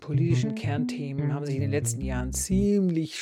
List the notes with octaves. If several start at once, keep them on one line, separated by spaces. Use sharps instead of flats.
C3
B2
A3
A2
B3
D3
G#2
A#2
C2
B1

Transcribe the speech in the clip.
politischen Kernthemen haben sich in den letzten Jahren ziemlich